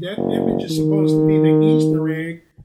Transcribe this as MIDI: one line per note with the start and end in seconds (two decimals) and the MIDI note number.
0.17 0.61 30
0.70 2.20 51